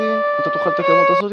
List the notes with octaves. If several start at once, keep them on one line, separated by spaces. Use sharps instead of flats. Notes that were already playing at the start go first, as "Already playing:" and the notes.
Already playing: D5
C#5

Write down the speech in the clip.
אם אתה תאכל את הכמות הזאת,